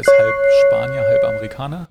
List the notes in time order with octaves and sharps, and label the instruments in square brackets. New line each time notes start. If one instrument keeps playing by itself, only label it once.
[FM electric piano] C#5 F#6 C7